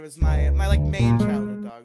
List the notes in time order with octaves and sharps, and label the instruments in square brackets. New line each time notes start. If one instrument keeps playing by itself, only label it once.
[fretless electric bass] C#2
D2
A#2
G#3